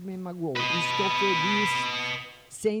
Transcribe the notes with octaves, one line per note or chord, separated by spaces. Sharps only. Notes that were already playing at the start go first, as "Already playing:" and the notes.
B4 D#5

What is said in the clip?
me magoou. Estou feliz sem